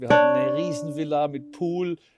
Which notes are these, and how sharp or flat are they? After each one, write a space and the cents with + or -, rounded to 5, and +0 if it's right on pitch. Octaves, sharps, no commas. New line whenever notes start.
D4 +0 C#5 +0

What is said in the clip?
Wir hatten eine Riesenvilla mit Pool